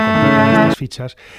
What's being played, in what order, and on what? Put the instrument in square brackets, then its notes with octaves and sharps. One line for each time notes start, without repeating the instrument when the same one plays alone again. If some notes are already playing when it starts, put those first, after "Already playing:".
Already playing: [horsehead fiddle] A3
[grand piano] D#3
C#3
E3